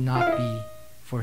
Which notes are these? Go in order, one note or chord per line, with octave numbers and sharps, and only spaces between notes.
F4
F5
E4
D#5